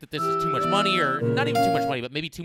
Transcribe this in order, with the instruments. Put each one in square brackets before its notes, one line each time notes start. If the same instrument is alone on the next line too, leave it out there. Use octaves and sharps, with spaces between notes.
[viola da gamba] E3 G4 [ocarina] E6
[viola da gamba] E3 B3 D5
[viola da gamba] A#2 C#3 [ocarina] A#4
[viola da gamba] C#4 [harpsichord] F5